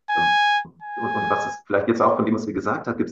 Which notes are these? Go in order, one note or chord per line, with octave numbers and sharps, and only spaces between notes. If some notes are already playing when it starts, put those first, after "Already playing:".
G#5
G#5